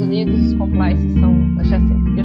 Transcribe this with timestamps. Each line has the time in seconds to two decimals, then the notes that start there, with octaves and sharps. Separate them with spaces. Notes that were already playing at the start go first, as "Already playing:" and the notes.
Already playing: C3 F3 C4 G4
0.27 D2 C3 G3 A#3 D#4
0.72 D#2 D3 G3 D4
1.16 D#2 D3 F3 A#3
1.61 C2 C3 F3 A3
2.06 D3 G3 A#3